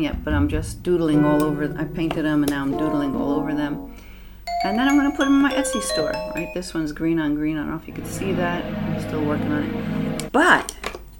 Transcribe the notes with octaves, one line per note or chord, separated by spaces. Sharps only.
B3
F2 C#4
A2 D4
D3 E3 F3 F#4 B4
D#4 F4 A4
A#3 C#4
F5
F#5
F#5
C#7
C#6
C5
C#6
D#5
A5
D#7
G#2 D#3 E3 G#3 A#3 C4